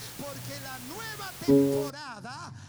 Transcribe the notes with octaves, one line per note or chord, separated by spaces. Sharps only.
C#3